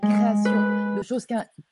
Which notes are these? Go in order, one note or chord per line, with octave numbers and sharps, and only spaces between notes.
G#3
B4